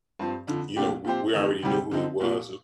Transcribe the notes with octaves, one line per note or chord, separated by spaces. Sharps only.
G2 F3 C4
F2 D3 F3
C2 A#2 A3 D4 G4
A#2 F3 C4 G4 C5
F2 D#3 A3 D#4
D2 C3 G3 C4 G4
D3 F3 C4 D#4
C2 A#2 F3